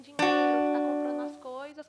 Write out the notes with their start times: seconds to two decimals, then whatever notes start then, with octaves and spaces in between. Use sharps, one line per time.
0.19 D4 F#4